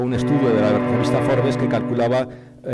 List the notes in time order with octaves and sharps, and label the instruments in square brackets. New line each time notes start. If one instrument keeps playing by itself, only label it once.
[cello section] B2 D3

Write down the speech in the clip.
un estudio de la revista Forbes que calculaba